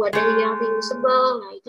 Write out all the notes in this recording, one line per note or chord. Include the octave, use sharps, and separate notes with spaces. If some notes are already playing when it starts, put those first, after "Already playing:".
G#3 A3